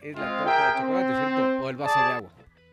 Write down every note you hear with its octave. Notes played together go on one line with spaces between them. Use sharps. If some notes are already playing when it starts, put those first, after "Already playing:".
G#3 C4 F4
G#4 A#4 E5 G5
C4
G#4 D5 A5